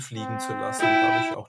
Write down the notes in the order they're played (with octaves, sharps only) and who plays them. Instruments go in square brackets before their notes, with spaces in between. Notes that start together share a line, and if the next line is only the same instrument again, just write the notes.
[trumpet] C4
[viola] E4 [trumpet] G5